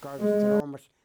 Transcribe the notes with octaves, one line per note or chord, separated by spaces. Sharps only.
G#3